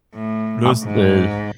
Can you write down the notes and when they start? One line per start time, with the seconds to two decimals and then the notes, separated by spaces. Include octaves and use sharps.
0.15 A2
0.84 G#2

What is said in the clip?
lösen. ab, äh,